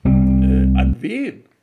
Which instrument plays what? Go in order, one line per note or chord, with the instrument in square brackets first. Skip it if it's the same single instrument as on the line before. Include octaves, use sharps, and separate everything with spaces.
[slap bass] C2 G3 C4